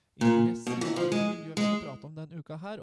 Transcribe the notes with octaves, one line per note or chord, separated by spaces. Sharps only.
A#2
B2
E3
F3
G#3
G#3